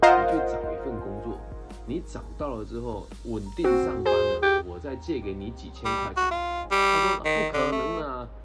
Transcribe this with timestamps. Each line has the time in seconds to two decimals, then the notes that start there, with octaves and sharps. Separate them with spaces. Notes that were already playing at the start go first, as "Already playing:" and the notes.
0.02 F4 A#4 C5 D#5 F5 F#5
3.64 C4 F#4
4.06 G#4 C5
4.43 G4
5.85 G3
6.16 F#4
6.31 F4
6.71 G3
7.25 D#3
7.53 D3
7.72 A3